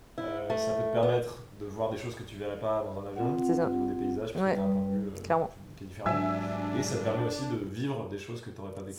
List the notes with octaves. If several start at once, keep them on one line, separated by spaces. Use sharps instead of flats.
E4
A3
B3
C4 F4 F#5
G3 B4
G#2 F#3 D4 E5 G#5 E6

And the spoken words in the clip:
Euh, ça peut te permettre de voir des choses que tu verrais pas dans un avion. C'est ça. Au niveau des paysages, parce que tu as un point de vue euh, qui est différent. Et ça te permet aussi de vivre des choses que tu n'aurais pas vécues.